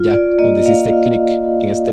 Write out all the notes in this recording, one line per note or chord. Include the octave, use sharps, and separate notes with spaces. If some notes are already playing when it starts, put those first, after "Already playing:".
Already playing: F4
F4 D5
A#3 D#5
A#3 F5
F4